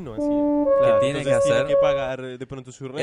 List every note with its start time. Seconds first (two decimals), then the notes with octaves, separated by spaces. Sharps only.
0.18 D4
0.66 C#5
1.27 C#5
1.70 C#5